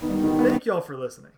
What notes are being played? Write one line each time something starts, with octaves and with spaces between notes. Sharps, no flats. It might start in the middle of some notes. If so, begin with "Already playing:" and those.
Already playing: D#3 B3 D#4
G3
D#3
B3